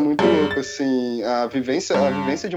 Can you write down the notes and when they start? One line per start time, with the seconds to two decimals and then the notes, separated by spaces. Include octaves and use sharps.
0.19 F#2 G3 G4 G#4 D5
0.51 A6
1.94 G2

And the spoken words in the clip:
muito louco, assim, a vivência, a vivência de